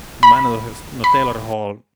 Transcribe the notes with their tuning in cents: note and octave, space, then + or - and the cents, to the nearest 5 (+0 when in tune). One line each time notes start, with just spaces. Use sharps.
B5 -15
B5 +5